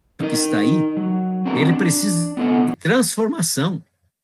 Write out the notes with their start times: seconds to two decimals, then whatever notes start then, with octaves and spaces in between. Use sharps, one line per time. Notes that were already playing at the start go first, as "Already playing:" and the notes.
0.22 D#4 A#4 D#5
0.97 F#3
1.46 C4 D4 F#4 G#4 A#4
1.70 D4
2.37 B3 F4 A4 C5 D#5 F#5